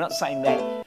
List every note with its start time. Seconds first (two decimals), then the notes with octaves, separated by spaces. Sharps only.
0.11 E5
0.45 B3 C#4 D4 G4 A4 F5
0.58 A3 B4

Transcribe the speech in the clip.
not saying that.